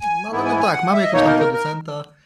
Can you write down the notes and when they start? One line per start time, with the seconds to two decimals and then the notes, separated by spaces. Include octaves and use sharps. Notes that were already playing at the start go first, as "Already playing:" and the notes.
Already playing: G#5
0.32 G#2 E3 B3 E4
0.46 G#5
0.59 G#5
0.73 F#5
0.93 E5
1.04 D#5
1.13 B2 A#3 D#4 C#5
1.27 A#4
1.40 A#4
1.53 A#4